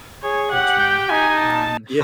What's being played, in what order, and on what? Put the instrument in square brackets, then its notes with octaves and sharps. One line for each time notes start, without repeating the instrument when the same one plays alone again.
[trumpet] G#4 [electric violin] C#5
[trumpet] G4 [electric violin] F#5
[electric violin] G5
[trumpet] D#4 [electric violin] G#5
[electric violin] A5